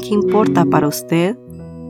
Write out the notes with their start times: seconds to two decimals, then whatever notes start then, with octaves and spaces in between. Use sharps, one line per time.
0.16 F#3
0.42 C#3
0.67 F#3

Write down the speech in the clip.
que importa para usted?